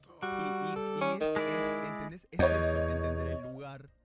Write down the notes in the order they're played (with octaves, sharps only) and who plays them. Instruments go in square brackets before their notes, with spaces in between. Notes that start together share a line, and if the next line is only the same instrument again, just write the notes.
[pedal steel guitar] G3 [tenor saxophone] F#4
[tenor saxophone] A4
C#4
D#3
[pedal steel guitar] G#3 E4 D5
[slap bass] E2 [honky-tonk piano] C#5 D#5